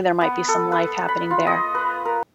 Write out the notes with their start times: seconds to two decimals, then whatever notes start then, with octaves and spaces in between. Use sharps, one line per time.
0.21 B3
0.48 A4
0.72 B4
1.08 B5
1.31 F4
1.47 D#5
1.75 B4
2.05 A#4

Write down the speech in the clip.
there might be some life happening there.